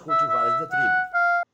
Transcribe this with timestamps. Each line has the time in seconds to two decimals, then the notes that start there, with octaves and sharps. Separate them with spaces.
0.10 E5
0.30 E5
0.72 F#5
1.14 F5